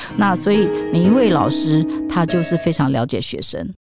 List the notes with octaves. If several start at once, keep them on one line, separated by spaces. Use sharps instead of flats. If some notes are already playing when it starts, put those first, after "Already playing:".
B2 D#3 C4
D#3 A#3 G#4 A#4
B3 C#4 D#4 E4 A4
C#5 D#5 E5